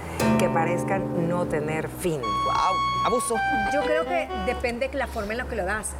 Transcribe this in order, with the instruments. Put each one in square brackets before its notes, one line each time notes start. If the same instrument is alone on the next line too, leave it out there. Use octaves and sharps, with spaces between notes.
[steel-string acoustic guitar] D2 C3
[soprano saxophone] C#6
G5
B4
C4
F#4